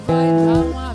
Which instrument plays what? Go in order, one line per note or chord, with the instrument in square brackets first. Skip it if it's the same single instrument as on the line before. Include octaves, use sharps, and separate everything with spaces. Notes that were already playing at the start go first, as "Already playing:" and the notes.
[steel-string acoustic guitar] E3